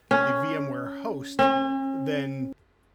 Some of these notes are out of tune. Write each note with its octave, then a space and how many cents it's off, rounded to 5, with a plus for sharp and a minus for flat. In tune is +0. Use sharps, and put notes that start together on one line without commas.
C#4 +5
C#4 -45